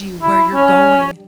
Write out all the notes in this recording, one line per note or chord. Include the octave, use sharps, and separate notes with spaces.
E4
C#4